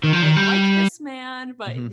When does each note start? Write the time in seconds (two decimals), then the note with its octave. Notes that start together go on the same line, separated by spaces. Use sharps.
0.04 D#3
0.13 F3
0.22 D#3
0.36 G3